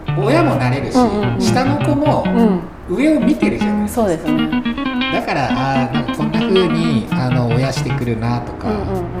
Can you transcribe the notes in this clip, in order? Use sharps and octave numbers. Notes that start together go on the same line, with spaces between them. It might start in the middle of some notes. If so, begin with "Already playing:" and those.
D3
C#3
C3
B2
B2
A#2
A#2
A#2
C3
B2
C3
F#3
F#3
G#3
G#3
B3
A#3
B3
A#3
C#4
C4
B3
C4
B3
C4
B3
A#3
C4
A3
A3
A#3
A3
A#3
A3
A#3
A3
A#3
A3
F3
D#3
D3
C#3
D3
C#3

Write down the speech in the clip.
親もなれるし、うんうんうん。下の子もうん。上を見てるじゃないですか、そうですね。だからあーなんかこんな風にあの親してくるなとか、うんうん